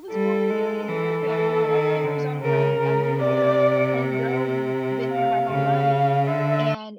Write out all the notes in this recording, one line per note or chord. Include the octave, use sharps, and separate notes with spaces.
G3 A4
G#3
E3 A4
E3
D#3
D3
C#3 A#4
C#3
C3 D5
F5
C#3 F5
D3 E5